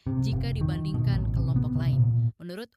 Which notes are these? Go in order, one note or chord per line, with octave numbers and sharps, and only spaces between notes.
C3
F1
D#3
B2
A1
C3
B3
C3
A#2